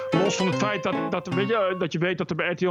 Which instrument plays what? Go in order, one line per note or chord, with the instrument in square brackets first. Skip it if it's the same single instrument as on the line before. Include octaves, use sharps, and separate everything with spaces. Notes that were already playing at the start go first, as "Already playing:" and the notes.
Already playing: [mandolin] C5
[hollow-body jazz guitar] E3 A3 C#4 [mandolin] A4
[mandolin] A#4
B4
[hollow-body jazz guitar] C3 [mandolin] C5
[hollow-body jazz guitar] E3 A3 C#4
[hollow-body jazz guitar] C3 [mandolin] C#5